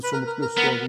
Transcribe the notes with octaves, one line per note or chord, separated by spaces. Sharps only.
B4
A#4
A#4
A#4
B3 A#4